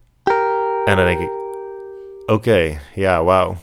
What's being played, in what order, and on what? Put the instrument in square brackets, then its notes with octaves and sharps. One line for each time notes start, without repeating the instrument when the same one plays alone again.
[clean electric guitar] G4 A#4